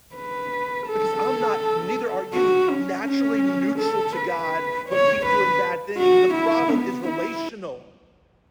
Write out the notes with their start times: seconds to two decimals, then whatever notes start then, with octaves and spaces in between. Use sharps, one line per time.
0.16 B4
0.88 A4
2.34 F#4
2.70 C#4
3.07 C#4
3.80 A4
4.16 B4
4.89 C#5
5.26 B4
5.98 F#4
6.35 E4
6.71 B3
7.07 E4